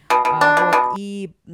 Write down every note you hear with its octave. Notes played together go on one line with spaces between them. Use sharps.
B2
B2
D4
B2
B2